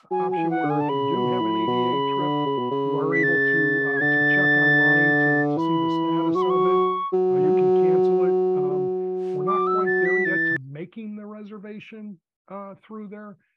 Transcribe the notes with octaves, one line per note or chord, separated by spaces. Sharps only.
F#3 G#5
G#5
E3
F#5
D3
G#5
A5
C#3 B5
B2
A2
B2
C#3
D3
C#3
B2
C#3
B6
A6
G#6
D3 A6
E3 B5
F#3 C#6
B5
C#6
F#3
F#3
D6
E6
A6
B6
E3 A6